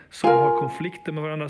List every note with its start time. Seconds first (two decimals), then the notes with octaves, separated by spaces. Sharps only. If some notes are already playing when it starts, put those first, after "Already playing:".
0.24 F4 A#4 G#5